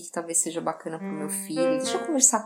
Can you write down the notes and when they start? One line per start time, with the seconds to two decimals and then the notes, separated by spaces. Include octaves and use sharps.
0.99 G3
1.56 C4
1.85 A#3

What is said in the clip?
que talvez seja bacana pro meu filho, deixa eu conversar